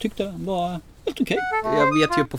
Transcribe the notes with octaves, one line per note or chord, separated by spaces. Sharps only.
F#5
A4
A3
C5
D#6
F4